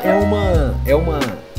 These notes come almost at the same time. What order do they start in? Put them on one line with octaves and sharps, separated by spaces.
F#5 D#4 E5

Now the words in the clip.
É uma. É uma.